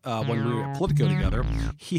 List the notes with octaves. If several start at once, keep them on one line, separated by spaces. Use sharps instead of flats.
C#3
D3
F#3
D1 D2 C#4
A1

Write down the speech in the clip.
uh, when we were at Politico together, he